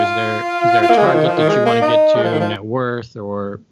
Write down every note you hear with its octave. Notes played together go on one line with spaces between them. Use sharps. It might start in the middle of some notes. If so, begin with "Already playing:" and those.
Already playing: F4
F4
A#3
G#3
F3
D#3
F3
D#3
G#3
A#3
D#4
G#3
F3
D#3
F3